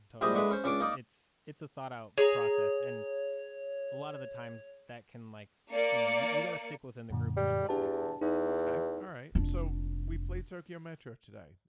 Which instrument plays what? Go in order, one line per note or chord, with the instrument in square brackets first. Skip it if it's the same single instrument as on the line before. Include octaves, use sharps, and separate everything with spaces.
[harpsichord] A#1 G3 G#3 E4 C5 D#5
D3 G#3 E4 B4
C#4 C5
C#2 C#4 D4 A5 D6
A#3 D#4 D5
[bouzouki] G#4 A#5 [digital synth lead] C#5
[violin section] A#3 D5 C#7
[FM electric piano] F#2 A#2 D3
[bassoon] G3
[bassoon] E2 [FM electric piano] D4 G4 A5
[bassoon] E2 [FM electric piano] D#4
[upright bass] F1 D4